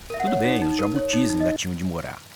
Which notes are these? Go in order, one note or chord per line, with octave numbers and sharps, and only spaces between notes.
A#4 E5
F#5
C#5
D#4
D#4
A#4
C#5
D#4
D#4
D#5